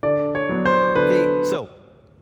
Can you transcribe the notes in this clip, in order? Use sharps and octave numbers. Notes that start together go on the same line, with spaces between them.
D3 D5
C#5
F#3 B3 D4
C5
D3 B4